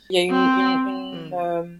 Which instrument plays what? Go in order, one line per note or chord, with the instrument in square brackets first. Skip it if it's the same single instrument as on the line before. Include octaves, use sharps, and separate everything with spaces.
[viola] C4